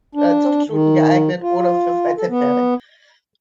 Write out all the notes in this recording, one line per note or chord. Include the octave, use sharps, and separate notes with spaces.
D4
D#3
F4
A4
B3